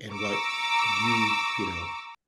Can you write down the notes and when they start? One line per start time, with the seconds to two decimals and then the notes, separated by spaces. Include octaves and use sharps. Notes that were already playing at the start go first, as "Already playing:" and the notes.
0.11 A#5 C#6 D6 E6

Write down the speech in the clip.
and what you you know